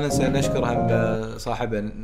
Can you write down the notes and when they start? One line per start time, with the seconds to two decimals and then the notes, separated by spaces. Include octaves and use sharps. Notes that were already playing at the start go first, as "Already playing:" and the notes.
0.10 F1 D#2 C#3 G3 C#5 F5
0.43 C5 D#5
0.75 A#2 F3 A#3 C#5 F5
0.92 C5 D#5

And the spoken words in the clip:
ننسى نشكر هم صاحب